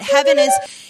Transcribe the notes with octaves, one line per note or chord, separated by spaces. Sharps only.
C#5
C#5
D5
G5